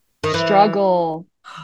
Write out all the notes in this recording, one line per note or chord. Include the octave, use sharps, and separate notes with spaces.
D#3
E3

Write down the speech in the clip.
Struggle.